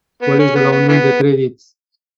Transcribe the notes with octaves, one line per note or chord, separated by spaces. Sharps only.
B3
C#4
B3
B3
E3 B3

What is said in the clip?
colegi de la Uniuni de Credit